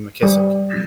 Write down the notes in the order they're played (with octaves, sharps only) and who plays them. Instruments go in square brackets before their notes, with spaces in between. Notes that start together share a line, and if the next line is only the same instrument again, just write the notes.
[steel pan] G3